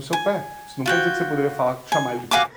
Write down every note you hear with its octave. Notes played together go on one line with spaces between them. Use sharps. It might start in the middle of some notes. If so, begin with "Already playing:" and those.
G#5
F4 F#4 G5
G#5
F#4 F5 G#5 D6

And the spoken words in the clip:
seu pé. Isso não quer dizer que você poderia falar, chamar ele de qualquer